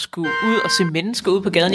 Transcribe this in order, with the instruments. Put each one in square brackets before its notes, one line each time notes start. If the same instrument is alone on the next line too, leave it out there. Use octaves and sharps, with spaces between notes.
[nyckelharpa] A#4 C6 [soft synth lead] G6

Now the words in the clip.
skulle ud og se mennesker ud på gaden.